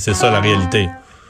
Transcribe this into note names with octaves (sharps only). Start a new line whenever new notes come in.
F#3
F#4
D#3
D#3
C4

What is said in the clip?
C'est ça la réalité.